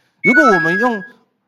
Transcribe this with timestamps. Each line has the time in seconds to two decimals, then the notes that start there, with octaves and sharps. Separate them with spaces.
0.24 C#7
0.33 F#6
0.42 E6
0.52 G#6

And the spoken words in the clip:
如果我们用